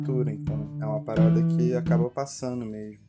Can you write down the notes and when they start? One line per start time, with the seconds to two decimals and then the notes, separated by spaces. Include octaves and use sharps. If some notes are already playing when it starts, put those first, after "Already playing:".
Already playing: D3
0.47 D3
1.16 E3
1.86 E3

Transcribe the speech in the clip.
então é uma parada que acaba passando mesmo.